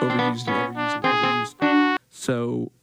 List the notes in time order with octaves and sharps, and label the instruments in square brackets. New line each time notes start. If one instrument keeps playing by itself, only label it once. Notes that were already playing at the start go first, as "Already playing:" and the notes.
Already playing: [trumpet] D4
[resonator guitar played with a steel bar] C4
B3
[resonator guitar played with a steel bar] B3 [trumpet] C#4
[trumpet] D4
[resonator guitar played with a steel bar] C4 [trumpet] G#4
[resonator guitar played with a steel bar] C4
[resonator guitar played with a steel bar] D4 [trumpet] F#4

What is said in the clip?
overused and overused and overused. So